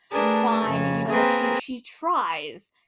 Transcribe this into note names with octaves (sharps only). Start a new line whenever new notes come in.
A3 D4 G#4 A#4 B4
F2 C#3
A#3 C4 G#4 A#4 B4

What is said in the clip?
fine. You know, like she she tries